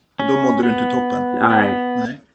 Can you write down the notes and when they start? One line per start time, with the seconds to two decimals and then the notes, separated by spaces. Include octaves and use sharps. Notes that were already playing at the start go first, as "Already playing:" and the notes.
0.20 C#4
0.63 B3
1.50 B3